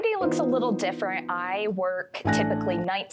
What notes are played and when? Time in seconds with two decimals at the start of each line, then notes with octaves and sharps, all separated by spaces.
0.21 E3 B3 D#4 F4 C5
2.25 A1 A3 D4 G#5 F#6 A#6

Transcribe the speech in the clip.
day looks a little different. I work typically night